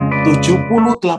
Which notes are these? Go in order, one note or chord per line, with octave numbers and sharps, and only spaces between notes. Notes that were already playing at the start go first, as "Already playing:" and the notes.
Already playing: F2 C#3 G#3
B4 D5
A3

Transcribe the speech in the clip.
70-80